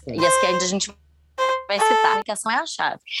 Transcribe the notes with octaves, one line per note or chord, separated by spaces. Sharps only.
C5
C5
A4